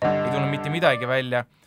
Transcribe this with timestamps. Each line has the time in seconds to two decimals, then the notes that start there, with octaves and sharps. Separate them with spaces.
0.02 G2 D3 D#5
0.84 D5